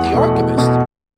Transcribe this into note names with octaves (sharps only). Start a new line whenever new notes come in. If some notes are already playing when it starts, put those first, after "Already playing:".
Already playing: E2 F#5
B2 A3
E2
B2 A3